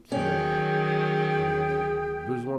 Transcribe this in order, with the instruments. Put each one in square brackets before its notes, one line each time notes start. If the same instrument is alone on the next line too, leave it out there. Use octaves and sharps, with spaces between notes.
[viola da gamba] D#3 F#3 [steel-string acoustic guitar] C#4 [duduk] G#4 [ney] G5